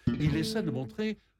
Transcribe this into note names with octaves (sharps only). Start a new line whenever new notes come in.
A#2
C3
D3
E2
A3